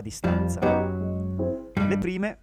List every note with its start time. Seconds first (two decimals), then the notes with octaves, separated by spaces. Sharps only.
0.23 F2 F3 G3
0.62 F#2 F#3 B3 D#4 G4 B4
1.01 G#3
1.38 C4 E4 G#4 C5
1.77 G2 G3 G#3